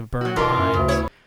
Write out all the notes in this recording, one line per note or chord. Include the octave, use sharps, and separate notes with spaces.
F#3 F#4
B2 D3 E3 F4 A#4
F#2
D2 C#3
B3 E4 C#5